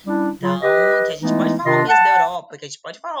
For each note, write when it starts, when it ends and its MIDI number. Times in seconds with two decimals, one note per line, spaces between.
0.06 0.30 55
0.06 0.30 61
0.06 0.30 62
0.06 0.30 64
0.42 0.54 49
0.42 0.54 54
0.42 0.54 65
0.61 1.10 67
0.61 1.10 71
0.61 1.10 75
1.21 1.55 52
1.21 1.55 56
1.21 1.55 57
1.21 1.55 59
1.21 1.55 63
1.21 1.55 64
1.65 1.83 48
1.65 1.83 51
1.65 1.83 62
1.65 1.83 65
1.65 1.83 75
1.65 1.83 84
1.88 2.23 78
1.88 2.23 81